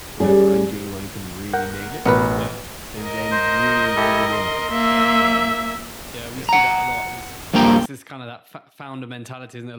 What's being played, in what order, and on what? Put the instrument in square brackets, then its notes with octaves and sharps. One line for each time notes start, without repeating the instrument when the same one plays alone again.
[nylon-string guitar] G3 C#4 G#4
[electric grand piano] A#4 F#5 G6
[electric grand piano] A1 B2 C#7 [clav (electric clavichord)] B3 A#4 B4
[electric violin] A#4 D#5
[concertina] C5
E4 G4 A4
C6
[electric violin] A#3 E5
[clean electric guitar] F#5 A#5
G2 F3 A#3 G5 A#5